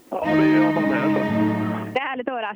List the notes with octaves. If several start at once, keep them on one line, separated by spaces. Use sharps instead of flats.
D#3 A3 D#4
C#3 G#3 D#4
A2 F#3 A3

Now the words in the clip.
Ja, vi är i alla fall här så. Det är härligt att höra.